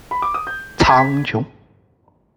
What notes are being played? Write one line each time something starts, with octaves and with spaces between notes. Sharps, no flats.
B5
D6
D#6
G6
B6
G#6
B6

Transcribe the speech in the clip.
苍穹。